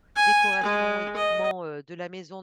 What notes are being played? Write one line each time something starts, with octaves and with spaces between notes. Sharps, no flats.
G#5
G#3
D#5